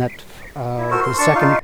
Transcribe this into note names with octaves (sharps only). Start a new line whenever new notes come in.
E4
F#4 A4 A#4 C5
C6
D4 A5 C#6
D#4 F4 F5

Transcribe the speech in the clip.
that uh, the second